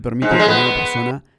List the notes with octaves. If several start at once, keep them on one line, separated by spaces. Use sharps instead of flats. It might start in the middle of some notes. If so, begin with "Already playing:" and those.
G#2
F3
G#3
B3